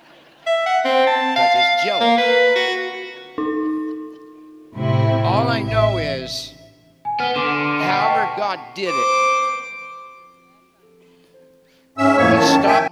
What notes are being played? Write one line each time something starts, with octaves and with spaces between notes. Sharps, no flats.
E5
F#5
C4
A5
F5
F5
F5
A#3
B4
F#4
D#4
A2 C3 C4 E4
A1 E5
G#5
B3 F6 G7
D3 C6 D6 F6
D#5 F#5
G5 A5 C#6
C5 D6
G#2 C#4 E5 E6
F2 A2 A#3 C#5 C#6
F#2 D#3 A5
E5 G5 G#5